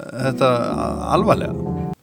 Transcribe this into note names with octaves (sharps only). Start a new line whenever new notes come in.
A2 F#3 B3
D2 D3 F#3 A3 D4
E2 C3 F3 G#3
F2 D3 G3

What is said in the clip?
þetta alvarlega.